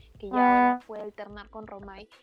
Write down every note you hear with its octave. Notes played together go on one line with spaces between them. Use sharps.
B3